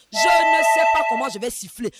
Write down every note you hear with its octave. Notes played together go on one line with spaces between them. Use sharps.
D#5 E5 A5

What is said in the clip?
Je ne sais pas comment je vais siffler.